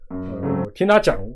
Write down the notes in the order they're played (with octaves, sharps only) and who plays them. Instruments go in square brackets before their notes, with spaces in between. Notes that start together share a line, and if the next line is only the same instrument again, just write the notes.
[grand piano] F#2
C#3 F#3 A3 C4